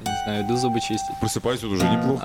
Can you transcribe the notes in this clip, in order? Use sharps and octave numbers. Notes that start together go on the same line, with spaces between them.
F#5 G5
B2 F3 A#3